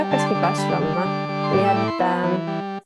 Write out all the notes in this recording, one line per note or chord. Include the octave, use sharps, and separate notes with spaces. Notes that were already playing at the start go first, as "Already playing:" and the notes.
Already playing: G3
D3 A5
C6
D6
D3
D6
G3 B5
D6
G3
D6
D3
G3
C6
A2 D6
E6
E4 D6
C6
B3
E3
G3